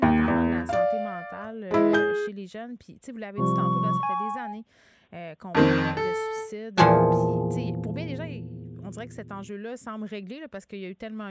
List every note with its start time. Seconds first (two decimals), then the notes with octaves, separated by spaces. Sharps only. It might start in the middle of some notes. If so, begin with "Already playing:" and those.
0.02 D#2
0.28 E2
0.69 D5 F5
1.71 G#3 E4
1.93 G#4 G6
3.38 C3 F3 G3 C#6
4.03 G#5
5.55 F2 D#3 C4
5.97 A4
6.77 E2 A#2 F3 G#4 G#5 A5